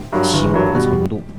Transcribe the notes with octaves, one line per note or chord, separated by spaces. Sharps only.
G2 F#3
G1 E3
G2 F#3
B2 G3